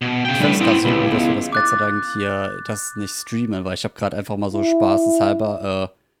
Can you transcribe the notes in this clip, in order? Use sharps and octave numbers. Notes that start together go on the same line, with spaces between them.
B2
C#3 G5
A2 G3 A3 D4 B4
B3 C4 E4
C#2 E4 G4 B4
B3 E4
D6 F#6 A6
E4